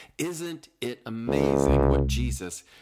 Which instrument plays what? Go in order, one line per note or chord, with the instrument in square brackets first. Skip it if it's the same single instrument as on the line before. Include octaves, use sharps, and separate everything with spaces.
[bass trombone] C#2
[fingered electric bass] C2 G#3